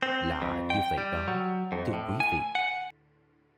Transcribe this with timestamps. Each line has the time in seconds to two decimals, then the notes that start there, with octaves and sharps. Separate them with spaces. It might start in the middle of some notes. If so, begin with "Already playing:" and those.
0.02 C4
0.42 F2
0.70 G5
0.98 G3
1.28 F#3
1.72 F2
1.93 A2
2.20 G#5
2.55 F#5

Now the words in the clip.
là như vậy đó, thưa quý vị.